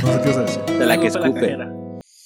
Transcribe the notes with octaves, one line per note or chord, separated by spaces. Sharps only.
G#2 F#3 B3 E4 E5
C#4 C#5
C#4 C#5
E4 E5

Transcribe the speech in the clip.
No sé qué ibas a decir. De la que fue la escupe. cajera.